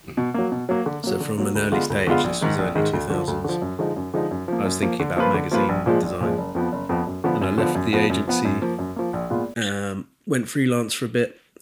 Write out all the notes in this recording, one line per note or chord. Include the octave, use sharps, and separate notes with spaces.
B2
F#3 A#3
B2
F#3 A#3
D3
F#3 A#3
D3
F#3 A#3
D2
D3 G#3 B3 F4
D2
D3 G#3 B3 F4
A#1
G#2 D#3 G#3
A#1
G#2 D#3 G#3
D2
D3 F3
D2
D3 F3
F#2
D3 F3 G#3 D#4
F#2
D3 F3 G#3 D#4
F#2
F3 A#3
F#2
F3 A#3
D3
F3 A#3 F4 B4
D3
F3 A#3 F4 B4
A#1
A#2 F3 G#3
A#1
A#2 F3 G#3
F#1
F2 F3 B3
F#1
F2 F3 B3
F#2
D3 F3 B3
F#2
D3 F3 B3
F#2
F3 B3
F#2
F3 B3
F#2
F3 A#3
F#2
F3 A#3
A#1
A#2 G#3 B3 F4